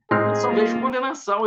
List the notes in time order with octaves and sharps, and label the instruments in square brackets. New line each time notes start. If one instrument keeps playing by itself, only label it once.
[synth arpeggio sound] A2 F6 [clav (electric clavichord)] G#3 C4 D#4 [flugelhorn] G#4
[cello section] A#3 F4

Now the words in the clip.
eu só vejo condenação.